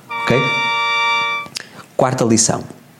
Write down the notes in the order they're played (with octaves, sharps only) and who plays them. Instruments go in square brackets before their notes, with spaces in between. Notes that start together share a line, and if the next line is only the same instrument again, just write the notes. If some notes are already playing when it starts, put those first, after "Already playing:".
[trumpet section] A#4 D5 A#5 D6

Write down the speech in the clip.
Ok? Quarta lição.